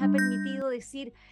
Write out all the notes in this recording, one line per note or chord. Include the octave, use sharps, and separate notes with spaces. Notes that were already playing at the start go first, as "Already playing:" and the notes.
Already playing: G3 D4
G6 A#6